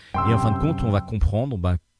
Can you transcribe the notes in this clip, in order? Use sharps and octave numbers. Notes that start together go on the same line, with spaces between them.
F#2 C3 G5 C6 E6